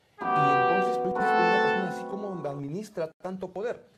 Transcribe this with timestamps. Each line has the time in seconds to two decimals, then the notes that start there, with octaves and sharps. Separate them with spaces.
0.20 F#2 E3 B3 E4 G4
1.15 A3 C4 F#4 A4 B4